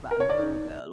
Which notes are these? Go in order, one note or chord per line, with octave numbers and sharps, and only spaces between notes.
A#4
C#5
D5
D#4